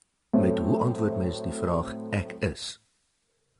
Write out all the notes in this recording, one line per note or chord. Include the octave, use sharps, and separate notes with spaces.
A2 F#3 A3 C4